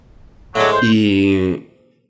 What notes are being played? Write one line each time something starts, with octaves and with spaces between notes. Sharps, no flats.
A2 D3 F#3 G#3
C5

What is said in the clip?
Y